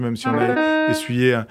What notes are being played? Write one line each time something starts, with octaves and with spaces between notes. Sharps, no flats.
C4
D3
F#4
B3
D#4